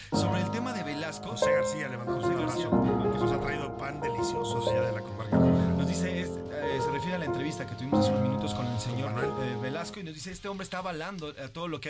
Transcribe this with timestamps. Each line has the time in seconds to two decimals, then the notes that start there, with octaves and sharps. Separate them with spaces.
0.12 G#1 G#2 D#3 A#4
1.42 C5
2.07 F4
2.23 F4
2.39 D#4
2.56 F4
2.72 C2 A#2 A#3 F4
2.88 G#4
3.05 G#4
3.21 F4
4.02 A#4
4.18 F4
4.34 A#4
4.51 A#4
4.67 C5
5.32 F1 F2 C3 G#3
6.62 A#4
6.71 G#4
6.79 A#4
7.27 F4
7.92 G#2 G#3 C4
9.16 A#4
9.22 G#4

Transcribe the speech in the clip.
Sobre el tema de Velasco. José García, le mandamos José un abrazo, García, le mandamos que nos ha traído pan delicioso de allá de la comarca lagunera. Nos dice, es, eh, se refiere a la entrevista que tuvimos hace unos minutos con el señor eh, Velasco y nos dice, este hombre está avalando a todo lo que